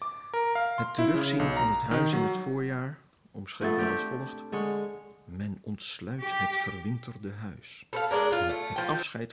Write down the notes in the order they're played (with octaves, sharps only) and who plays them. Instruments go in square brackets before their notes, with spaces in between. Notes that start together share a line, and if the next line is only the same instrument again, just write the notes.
[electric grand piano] D6
A#4
F5
C6
E4
C#3
B1
A#5
D#3
F#3
[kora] F3 A3 B3 A4
A3 C4 D4 G4
D3 G#3 C#5
[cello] G4
[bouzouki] A4 C5 F5
G#3 D4 A#4
F4
A3
F3 G5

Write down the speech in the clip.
Het terugzien van het huis in het voorjaar omschreef hij als volgt. Men ontsluit het verwinterde huis. Het afscheid